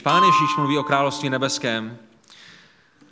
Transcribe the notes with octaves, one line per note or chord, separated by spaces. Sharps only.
D4 C6 D#6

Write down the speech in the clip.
Pán Ježíš mluví o království nebeském,